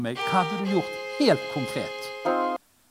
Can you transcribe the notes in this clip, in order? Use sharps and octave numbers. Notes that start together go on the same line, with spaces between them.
G4 A#4
G#4 C5
C4 D#4 F4